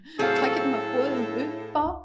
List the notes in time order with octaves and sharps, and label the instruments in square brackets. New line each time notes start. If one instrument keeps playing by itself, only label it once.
[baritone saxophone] A2 [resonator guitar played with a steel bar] F#3 C4 [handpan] G#4 F5 [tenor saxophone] A4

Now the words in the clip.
hvað getum við bóðum upp á